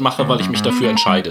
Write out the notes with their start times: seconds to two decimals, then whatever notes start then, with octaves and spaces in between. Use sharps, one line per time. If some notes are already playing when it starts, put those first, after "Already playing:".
0.19 D2
0.40 F#2
0.55 G#2
0.70 B3
0.84 A3
0.96 A#5
1.08 G3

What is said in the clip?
mache, weil ich mich dafür entscheide.